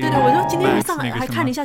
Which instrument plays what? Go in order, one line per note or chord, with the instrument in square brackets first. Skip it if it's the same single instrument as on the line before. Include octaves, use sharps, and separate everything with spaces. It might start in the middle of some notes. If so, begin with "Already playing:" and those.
Already playing: [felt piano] C3 G#3 C4 D#4 A#5
G#5
G#3 D#4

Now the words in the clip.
对对，我就今天上来还看了一下。